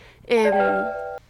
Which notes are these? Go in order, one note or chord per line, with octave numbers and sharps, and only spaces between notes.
A5
D5
G5
B4
E5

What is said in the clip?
Øhm,